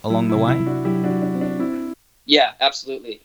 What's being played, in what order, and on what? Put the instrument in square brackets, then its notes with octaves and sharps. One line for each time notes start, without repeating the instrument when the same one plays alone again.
[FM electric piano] F#3 [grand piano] E4
[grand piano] E4
[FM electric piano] C3
[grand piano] E4
[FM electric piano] C3
[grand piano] D4 F#4
[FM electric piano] F#3 [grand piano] E4 G4
[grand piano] D4 F#4
[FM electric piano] F#3
[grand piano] D4
[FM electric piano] C4
[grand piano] D4
[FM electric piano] C4 [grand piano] E4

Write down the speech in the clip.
along the way. Yeah, absolutely.